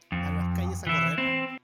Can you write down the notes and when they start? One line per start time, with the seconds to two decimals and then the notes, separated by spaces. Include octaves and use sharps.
0.12 F2
0.87 E3 E4
1.18 C4